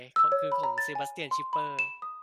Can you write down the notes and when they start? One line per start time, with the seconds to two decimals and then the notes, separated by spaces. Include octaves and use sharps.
0.16 E6
0.32 C#5
0.52 B5
0.63 A#5
0.78 A6
0.95 G#5
1.31 C6
1.53 B5
1.79 E7
2.02 D#6